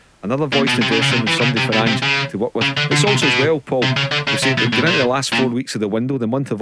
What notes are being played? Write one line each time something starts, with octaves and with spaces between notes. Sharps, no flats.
A#2
B2
C3
C#3
C#3
C3
E3
C#3
C3
B2
C3
C#3
C#3
D3
D3
C3
B2
C3
C#3
D3
C#3
C3
B2
A2
A#2
A#2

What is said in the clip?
another voice in the dressing room, and somebody for Ange to work with. It's also as well, Paul. As we say, getting into the last four weeks of the window, the month of